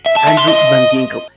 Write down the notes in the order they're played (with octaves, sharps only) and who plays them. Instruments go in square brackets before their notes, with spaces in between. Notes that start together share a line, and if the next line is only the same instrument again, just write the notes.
[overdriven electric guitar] E5
A5
E5
C6
D#5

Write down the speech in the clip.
Andrew Van Ginkle.